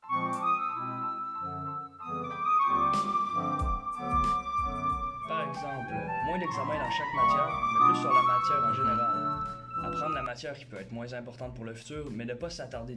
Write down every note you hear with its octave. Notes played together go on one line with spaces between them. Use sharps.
A#2 F3 G#3 C4 C#6
D6
D#6
E6
B2 G#3 C4 E4
F#2 D3 F3
F2 C#3 E3 G3 B3 D#6
D6
D#6
C#6
D#2 D3 G3 C4 F4 D6
G2 D3 F3 G#3 C4
D2 D3 F#3 B3 D6
F#2 D3 F#3 B3
C#3 E3 A3 C#6
G#5
G5
G5
D#2 C#3 E3 G3 G#5
A5
A#5
C#6
A2 F#3 B3 E4 C6
B5
A5
A#5
B5
C3 D#3 G3 A#3 C#6
D#6
D6
D6
B2 G#3 B3 D4 F4 D#6
D#6
C#6
E6
D#2 C#3 F3
D3 F#3 A3 D4
G2 E3 G#3 C#4 F4 E6
D#6